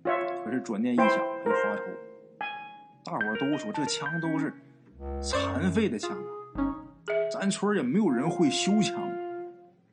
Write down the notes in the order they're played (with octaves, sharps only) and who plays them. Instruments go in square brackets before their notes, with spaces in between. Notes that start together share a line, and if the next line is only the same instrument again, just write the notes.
[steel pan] F4 C#5 E5
E4 C5 G5
A#4 C5
G#5
[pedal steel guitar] G6
A#4
D#5
A5
A#4
G6
C#4
[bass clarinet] C#2
[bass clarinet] F#2 [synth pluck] C5 D5 C#6
[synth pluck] F4 [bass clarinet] G#4
[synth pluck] G1 C#4 [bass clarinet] D#4
[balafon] G#4 E5
[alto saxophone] F4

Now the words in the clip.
可是转念一想啊，又发愁。大伙都说这枪都是残废的枪啊，咱村也没有人会修枪啊。